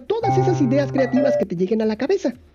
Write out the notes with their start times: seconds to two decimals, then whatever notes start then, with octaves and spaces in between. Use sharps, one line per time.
0.24 C3 G5
0.98 F5
1.16 D5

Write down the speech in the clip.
todas esas ideas creativas que te lleguen a la cabeza.